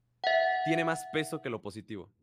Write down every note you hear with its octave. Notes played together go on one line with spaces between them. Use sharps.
E5 F#5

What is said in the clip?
tiene más peso que lo positivo.